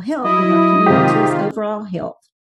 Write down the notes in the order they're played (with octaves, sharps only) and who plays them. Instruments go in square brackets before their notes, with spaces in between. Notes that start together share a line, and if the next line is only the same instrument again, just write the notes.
[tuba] F#3 [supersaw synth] E4 [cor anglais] D#5
[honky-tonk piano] C3 G#3 G4 [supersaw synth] D#3 F4